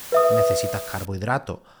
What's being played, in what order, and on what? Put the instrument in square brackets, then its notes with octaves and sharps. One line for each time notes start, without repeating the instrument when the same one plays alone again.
[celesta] B4 E5 D#6